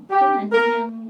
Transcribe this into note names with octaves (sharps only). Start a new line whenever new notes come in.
G4
A#4